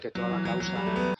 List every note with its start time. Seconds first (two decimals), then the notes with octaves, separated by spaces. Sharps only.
0.15 F#3
0.31 E3
0.45 F#3
0.60 F#3
0.75 G3
0.86 A3
0.96 B3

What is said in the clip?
que toda la causa